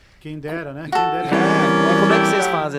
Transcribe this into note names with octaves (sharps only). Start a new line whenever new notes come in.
F#4 A4
E3 G3 C4 C#4 A#4 D5
A3 E4 G4